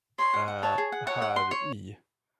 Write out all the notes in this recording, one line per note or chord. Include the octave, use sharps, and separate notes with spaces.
C#5 C6
F#5
F#5
C#5 A5
G#4
F#5
C#5 F#5
F#5
C6
C#5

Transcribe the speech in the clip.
eh, här i